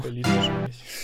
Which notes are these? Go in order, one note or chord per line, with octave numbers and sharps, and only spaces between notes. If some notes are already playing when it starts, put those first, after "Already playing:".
G2 E3 G3 F5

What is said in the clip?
Berlin wahrscheinlich.